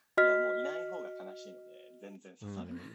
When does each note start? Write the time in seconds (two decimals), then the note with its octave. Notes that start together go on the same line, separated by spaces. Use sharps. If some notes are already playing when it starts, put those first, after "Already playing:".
0.17 F#4 D#5 F6 B6